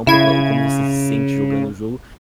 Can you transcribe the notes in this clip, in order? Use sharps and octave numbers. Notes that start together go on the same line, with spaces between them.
C#3 E4 G#6